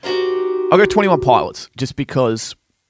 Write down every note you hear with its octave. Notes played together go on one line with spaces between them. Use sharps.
D#4 F#4 G4 A#4 C5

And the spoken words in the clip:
I'll go Twenty One Pilots just because